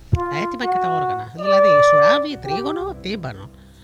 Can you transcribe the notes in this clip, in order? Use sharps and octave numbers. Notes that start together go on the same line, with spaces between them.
F4
F#4
D5
G4